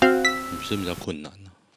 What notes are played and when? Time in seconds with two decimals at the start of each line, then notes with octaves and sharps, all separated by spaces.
0.02 C4 F#4 F5
0.25 E6 B6